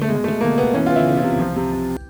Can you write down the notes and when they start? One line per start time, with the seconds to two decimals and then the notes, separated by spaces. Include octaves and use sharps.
0.02 A3
0.08 B2 G#3
0.24 B2 A3
0.41 B2 A#3
0.57 B2 B3
0.74 E3 C#4
0.86 E3 F4
0.96 E4
1.07 E3
1.17 F4
1.24 C3
1.39 F3
1.56 C3
1.72 C3